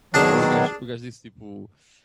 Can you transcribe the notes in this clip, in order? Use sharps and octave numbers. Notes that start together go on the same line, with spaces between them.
B2 D#3 F#3 D4 G#4 A5